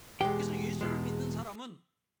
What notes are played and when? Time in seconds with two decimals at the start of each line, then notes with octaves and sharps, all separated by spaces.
0.20 E2 B2 G#3 G4 G5
0.81 E2 B2 G#3